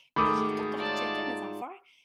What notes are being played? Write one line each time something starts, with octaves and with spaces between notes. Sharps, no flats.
G#2 D#3 A3 F#4 G#4 B5 D6 D#6
D#4 F4 D5 F#5 A5